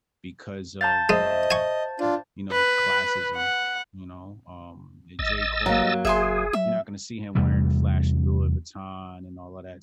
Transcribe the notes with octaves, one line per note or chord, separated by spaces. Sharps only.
F5 A5 A#5 C6 G6 A6
G#3 C5 D#5 E5
G#5 C#6
D4 F4
B4
F#5
A1 D#5 E6 A6
F#3 A#3 A#5
F#1 G#4 E5 G#5 C6
F#3 E5
E2 C3 G3 A3